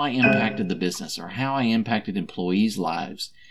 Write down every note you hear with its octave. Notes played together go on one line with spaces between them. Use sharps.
C3 G#3 E5 F#6 D#7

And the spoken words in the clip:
I impacted the business or how I impacted employees' lives